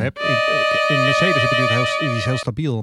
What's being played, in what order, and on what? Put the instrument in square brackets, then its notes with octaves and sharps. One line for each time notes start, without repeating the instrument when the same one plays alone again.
[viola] D5 D#5